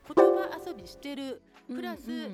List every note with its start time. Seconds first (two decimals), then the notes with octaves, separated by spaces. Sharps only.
0.17 E4 F4 G4 C5 D5 F#5